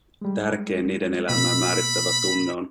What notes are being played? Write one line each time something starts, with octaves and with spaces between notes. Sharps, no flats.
G3 G#3
B2 A#3 B5 E6